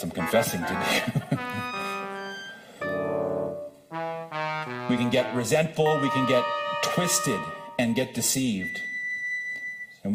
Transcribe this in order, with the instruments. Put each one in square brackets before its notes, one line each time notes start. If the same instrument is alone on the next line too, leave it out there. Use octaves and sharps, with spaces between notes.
[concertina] E4 G#4 B4 E5 A5 C#6
G4 A4 C5 F5
G#5
D4 F4 C5 F#5
A#3 C4 D4 G4 G#5 C#6
D#5 A5
[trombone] B3 [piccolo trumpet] D#6
[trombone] G3
[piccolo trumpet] G6
[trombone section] F#2 A2 D3 [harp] D5 D#6
[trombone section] E3
D#3
B2
A2
[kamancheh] D5 [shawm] D#5 [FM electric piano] A#5
[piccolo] B6